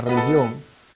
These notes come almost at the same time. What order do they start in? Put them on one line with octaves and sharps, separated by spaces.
D#5 B3 B4 F#4 A4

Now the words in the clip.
religión,